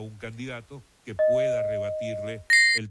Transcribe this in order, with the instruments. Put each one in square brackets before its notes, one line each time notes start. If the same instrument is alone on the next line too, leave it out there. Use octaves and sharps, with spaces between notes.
[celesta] D#5
[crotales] A#6 C7